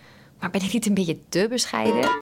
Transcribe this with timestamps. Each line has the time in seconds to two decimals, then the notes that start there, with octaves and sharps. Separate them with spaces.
1.85 F#3 D#4 A#4
2.03 D4 A4 A#4 B5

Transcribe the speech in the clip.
Maar ben ik niet een beetje te bescheiden?